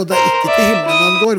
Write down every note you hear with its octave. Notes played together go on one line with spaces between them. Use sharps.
A#4 C5
D5 E5
E4 D#6